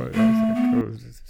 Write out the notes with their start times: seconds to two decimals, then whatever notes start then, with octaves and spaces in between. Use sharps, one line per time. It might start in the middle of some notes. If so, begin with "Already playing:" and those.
0.14 A3
0.55 B3